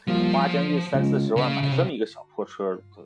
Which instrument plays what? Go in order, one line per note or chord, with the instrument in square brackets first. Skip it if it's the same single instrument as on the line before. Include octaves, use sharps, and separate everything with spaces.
[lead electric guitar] F3 [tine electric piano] G3 A#3 F4
[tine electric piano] C#3 G#3 C#4 F4
[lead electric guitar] C#3
C#3
C3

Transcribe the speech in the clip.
花将近三四十万买这么一个小破车，